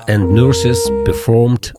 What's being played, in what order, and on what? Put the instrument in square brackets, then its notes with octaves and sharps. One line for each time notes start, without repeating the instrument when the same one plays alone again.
[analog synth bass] F2 [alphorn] A#4
[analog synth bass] C#2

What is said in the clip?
and nurses performed